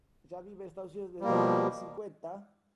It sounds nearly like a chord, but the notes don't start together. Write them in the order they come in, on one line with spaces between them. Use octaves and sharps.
G3 A#3 B2 F3